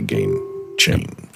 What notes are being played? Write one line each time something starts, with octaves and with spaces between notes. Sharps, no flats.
G4
F4
G4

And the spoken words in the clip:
gain chain.